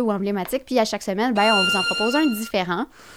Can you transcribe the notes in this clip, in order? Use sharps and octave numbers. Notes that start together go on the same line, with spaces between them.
F6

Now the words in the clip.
ou emblématique. Puis à chaque semaine, ben, on vous en propose un différent.